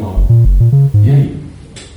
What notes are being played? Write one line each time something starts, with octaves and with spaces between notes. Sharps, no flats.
F#1
A#2
F#1
A#2
C#3
G#2
C#3